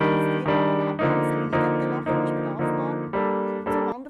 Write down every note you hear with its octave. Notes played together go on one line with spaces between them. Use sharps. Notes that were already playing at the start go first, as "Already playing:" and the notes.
Already playing: D#3 G3 D4
D#3 G3 D4
D3 F3 A#3 D#4
D3 F3 A#3 D#4
D3 F3 A#3 D#4
D3 F3 A#3 D#4
G3 A#3 D4 A4
G3 A#3 D4 A4